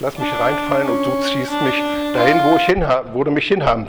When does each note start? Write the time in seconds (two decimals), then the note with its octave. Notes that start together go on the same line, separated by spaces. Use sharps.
0.17 D4
0.84 C#4
1.50 D4
2.17 F4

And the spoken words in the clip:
Lass mich reinfallen und du ziehst mich dahin, wo, ich hinha wo du mich hinhaben